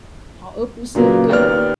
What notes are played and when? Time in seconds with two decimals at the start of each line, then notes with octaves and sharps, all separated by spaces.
0.95 A#2 C#3 F#3 A#3 B3
1.30 D#2 B3 D5 F6